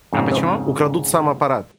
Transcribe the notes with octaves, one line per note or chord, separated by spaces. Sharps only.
F2 G#2 C#3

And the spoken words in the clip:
А Но- почему? Украдут сам аппарат.